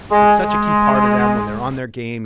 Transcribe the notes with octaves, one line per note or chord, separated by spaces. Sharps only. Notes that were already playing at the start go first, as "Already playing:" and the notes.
G#3
G#3